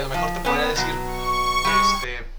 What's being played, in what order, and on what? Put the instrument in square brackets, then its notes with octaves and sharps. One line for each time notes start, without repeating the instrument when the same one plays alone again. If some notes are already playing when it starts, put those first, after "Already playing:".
[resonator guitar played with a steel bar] F3
B3 C#4
B2 F#3
[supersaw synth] C#6
[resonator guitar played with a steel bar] G3 G#3